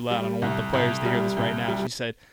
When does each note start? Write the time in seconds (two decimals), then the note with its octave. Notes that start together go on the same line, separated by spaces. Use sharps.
0.10 G3
0.42 C2
0.74 C2
1.05 G3
1.37 C2
1.68 G3